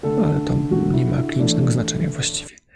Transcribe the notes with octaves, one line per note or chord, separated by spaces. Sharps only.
D3 A3 A4
F#4
E4
E4
A2 E3 A3 D4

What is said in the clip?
ale to nie ma klinicznego znaczenia właściwie.